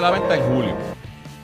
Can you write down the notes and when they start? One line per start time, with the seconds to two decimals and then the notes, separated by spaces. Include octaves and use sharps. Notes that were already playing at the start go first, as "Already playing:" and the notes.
Already playing: A#4
0.08 C5
0.16 G#2 F3
0.24 C#5
0.40 A#1
0.64 G#2 F3